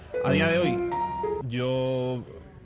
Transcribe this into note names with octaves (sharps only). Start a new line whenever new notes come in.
B4
F#2
D7
F4
A#5
G#4